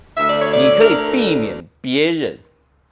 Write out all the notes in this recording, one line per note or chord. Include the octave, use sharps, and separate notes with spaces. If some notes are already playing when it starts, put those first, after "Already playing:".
D2 D3 A3 E5
D5
C#5
D5
D2 D3 A3 A#4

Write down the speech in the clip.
你可以避免别人